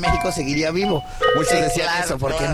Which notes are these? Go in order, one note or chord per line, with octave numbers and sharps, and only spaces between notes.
F5 F#5 B5 C#6 G6 C7
D7
C7
F#5 F#7
A4 B4 C5 D#6 A#6 F#7
B4 F5 B6